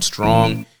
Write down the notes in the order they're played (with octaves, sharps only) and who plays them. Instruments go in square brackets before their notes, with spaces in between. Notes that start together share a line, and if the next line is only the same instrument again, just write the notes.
[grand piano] A1 A2 E3 D7
E7
D7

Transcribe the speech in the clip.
Strong